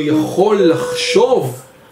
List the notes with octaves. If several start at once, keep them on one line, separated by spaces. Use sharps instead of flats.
D#4
B4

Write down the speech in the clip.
יכול לחשוב